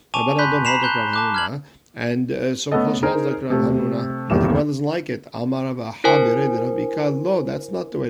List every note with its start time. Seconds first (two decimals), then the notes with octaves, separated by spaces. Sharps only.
0.14 G#5 A5 C#6 D6 D#7 F7
0.39 B5 C6 F#6 G6 B6
0.65 A#5 B5 B6 C7 E7 F7
0.83 F#6 G6 G7
1.13 A5 D6 F#6
1.34 F6 G#6 F#7
2.72 A3 B3 C#4 A4 D#5
3.03 D#4 G#4 A#4 C5
3.50 C3 A3
4.30 D#1 E2 G2 D#3 E3 E7
6.04 E4 A#4 C5 G#5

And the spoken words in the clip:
Rabbanan don't hold like Rav Hamnuna, and uh, Sumchus holds like Rav Hamnuna. But the Gemara doesn't like it. Amar Rav Rav. No, that's not the way